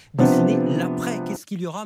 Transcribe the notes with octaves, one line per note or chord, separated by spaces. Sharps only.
C3 F3 B3 D4